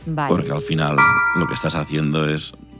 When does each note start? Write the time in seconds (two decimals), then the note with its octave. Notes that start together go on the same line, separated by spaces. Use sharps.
0.29 G#4
0.98 A#5 B5 D6 F6 B6 D7